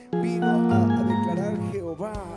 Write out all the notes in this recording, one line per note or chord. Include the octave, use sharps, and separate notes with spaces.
F3 G#4
A#3 F#5
G#2 F5
G#5
G#2
A#5
F3